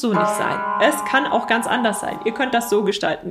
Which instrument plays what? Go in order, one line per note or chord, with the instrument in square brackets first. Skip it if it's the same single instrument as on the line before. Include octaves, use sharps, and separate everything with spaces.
[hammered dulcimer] G3 G#3